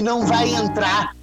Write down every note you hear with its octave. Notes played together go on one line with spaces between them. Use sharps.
G2 D#3 G#5
G#5
F5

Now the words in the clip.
não vai entrar